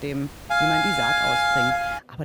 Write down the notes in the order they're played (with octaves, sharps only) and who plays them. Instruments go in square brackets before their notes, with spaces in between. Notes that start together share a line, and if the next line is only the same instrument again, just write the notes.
[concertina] F5 G#5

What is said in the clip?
dem, wie man die Saat ausbringt. Aber